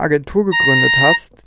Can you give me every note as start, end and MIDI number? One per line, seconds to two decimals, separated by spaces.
0.51 1.14 82